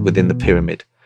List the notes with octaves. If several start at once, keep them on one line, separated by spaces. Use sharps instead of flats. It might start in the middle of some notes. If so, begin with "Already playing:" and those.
Already playing: G#2 E3
B2
C#2